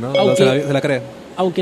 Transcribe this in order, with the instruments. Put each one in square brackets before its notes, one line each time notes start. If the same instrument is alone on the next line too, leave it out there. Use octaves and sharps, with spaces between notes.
[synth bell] C#5